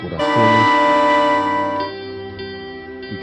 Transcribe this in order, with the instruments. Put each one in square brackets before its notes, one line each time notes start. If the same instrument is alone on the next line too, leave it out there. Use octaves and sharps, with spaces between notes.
[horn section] D#3 D4 D5 B5